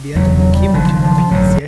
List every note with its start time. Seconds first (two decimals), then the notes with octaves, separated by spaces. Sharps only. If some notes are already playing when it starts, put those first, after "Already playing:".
0.15 E1 E2 C#3 E3 F#3
0.35 F#3
0.54 G3
0.73 F#1 F#2 D#3 F3
1.03 F3
1.30 A1 G2 D3 F#3